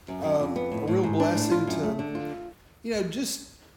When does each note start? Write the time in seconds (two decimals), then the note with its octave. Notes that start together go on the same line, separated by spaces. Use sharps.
0.08 F#2
0.24 F#2
0.39 F2
0.56 B3
0.72 A2
0.88 A2
1.03 G#2
1.20 D4
1.35 A2
1.51 F4
1.67 F#2
1.83 A3
1.99 D3
2.15 F4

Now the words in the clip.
um, a real blessing to, you know, just